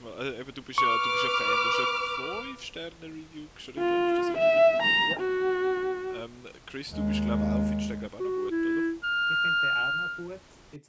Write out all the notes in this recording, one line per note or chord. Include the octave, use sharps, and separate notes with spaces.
B4 C#6 D6 F6
F4
E5
A#5
F#4
D#2 G#3
F#4
E4
F6